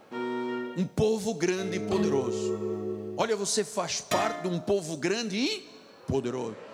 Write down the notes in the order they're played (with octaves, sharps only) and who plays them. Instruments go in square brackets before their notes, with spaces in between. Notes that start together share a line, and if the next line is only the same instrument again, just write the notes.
[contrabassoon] B2 [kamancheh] A#4
[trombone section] G#2 [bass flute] A4 [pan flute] F5
[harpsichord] G#3 [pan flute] F#4
[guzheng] F4 D#5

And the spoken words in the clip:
Um povo grande e poderoso. Olha, você faz parte de um povo grande e poderoso.